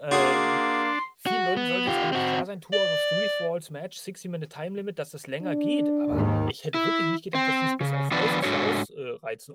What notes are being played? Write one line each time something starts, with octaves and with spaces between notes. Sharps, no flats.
A#3 D4 F#4 G#4 C6
F#4
B3
F4 G4
C4 F#4
D5
D4
D#2 G#2 D#3
E4
C4
C#3
D#3 F3 B3 D4 B4 D5
G#2 D3 D4 F#4 A4 C#5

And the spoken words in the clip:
Ähm, vielen Leuten sollte es eigentlich klar sein, Two out of Three Falls Match, 60-Minute Time Limit, dass das länger geht. Aber ich hätte wirklich nicht gedacht, dass die es bis aufs Äußerste ausreizen.